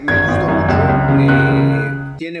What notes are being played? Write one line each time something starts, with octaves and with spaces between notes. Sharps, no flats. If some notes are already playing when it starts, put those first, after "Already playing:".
G#1 G#6
G#1
F#2
C#2
C#2
C#3
C#2 F#6
C#3